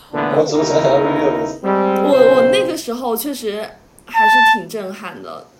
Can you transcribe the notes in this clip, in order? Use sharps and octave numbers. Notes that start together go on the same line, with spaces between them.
A#2 D3 E3 A3 B3 D4
D#2 C#3 B3 D#4 E4 A#4
G3 G#3 C4
B1 C#3 C4 C5
A5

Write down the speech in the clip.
我只只能想到 review 这个词。我我那个时候确实还是挺震撼的。